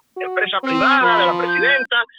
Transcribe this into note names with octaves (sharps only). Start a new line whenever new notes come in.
F#4
C4
F3 B5
G6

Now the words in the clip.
empresa privada de la presidenta.